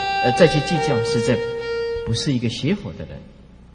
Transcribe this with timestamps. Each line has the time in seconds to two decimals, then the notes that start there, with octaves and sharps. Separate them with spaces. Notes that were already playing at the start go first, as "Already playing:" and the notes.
Already playing: G4
0.35 G4
0.77 A#4
1.60 A#4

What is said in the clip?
呃，再去计较，实在不是一个学佛的人。